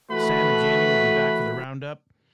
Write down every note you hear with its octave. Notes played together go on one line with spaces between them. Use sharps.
E3 A3 F#4 A4 B4 B5